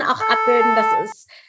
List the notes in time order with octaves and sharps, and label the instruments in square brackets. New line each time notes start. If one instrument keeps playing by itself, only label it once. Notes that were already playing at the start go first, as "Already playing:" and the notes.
[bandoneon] A4
[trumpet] A5